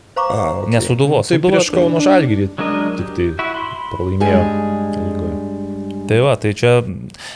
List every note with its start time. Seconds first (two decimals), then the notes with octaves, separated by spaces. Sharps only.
0.16 C5 F5 A#5 C#6 D6
1.62 D4
2.58 F#3 G#3 D4 A#4 D#5
2.99 G4
3.39 E4 F#4 E5
3.54 B5 C6
4.20 G2 G3 G#3 G#4 G#5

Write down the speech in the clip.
A, okay. Nesuduvos. Tai prieš Kauno Žalgirį tik tai pralaimėjo lygoje. Tai va, tai čia